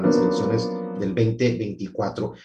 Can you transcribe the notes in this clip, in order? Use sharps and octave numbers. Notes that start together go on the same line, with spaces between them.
F3 F#3 A#3 B3 C#4 D4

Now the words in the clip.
las elecciones del 2024.